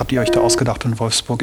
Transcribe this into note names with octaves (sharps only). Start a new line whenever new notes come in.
D#5
F4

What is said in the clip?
habt ihr euch da ausgedacht in Wolfsburg?